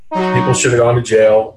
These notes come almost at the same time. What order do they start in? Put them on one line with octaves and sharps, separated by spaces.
D#4 F#3 F#4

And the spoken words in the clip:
people should have gone to jail.